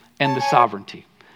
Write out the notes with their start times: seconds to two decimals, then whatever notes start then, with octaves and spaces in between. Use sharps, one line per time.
0.24 C#5 A5
0.40 G#5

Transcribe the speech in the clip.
and the sovereignty.